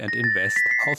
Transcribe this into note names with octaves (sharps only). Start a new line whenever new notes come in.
A#6
A6
B6
C7